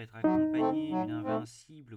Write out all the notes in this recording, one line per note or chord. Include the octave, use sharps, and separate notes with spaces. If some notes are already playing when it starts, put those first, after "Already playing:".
F#3 D#4
A3 C4
F#3
A3 C4